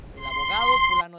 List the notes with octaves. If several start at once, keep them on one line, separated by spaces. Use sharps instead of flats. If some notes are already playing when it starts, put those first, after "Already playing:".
C6